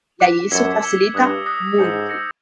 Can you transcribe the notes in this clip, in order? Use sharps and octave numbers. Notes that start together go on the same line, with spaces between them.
D6 F#6 B6 E7
F#2 E6 G#6 C#7 E7 G7
E6 G#6 C#7 E7 G7
G2 D#6 F#6 A#6
D#6 F#6 A#6
G#2 E6 G6 A#6 C#7
E6 G6 A#6 C#7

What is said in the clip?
E aí isso facilita muito.